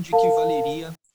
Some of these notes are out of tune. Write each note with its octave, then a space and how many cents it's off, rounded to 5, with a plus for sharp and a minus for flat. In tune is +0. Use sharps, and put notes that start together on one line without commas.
A#4 -40 F5 +0 A5 +25